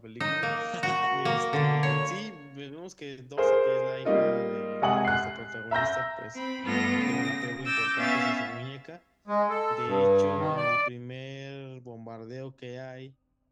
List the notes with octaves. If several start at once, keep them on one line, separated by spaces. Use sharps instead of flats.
D#4
A#3
F#4
A#3
D3
C#5
G#4 A#4 C5
G3 A#3 D#4 F4
C3 G#3 F#5 G#5 D#6 F#7
F#6 C7
E5 A#5 E6 G6 A#6
C4 B5
G2 A3 B3 F4 A4 A#6
C#3 A#6
D6 E6 G6 A6 A#6
B3 C#4 E5 F5 A6
G#3
A4
G2
D#3
D5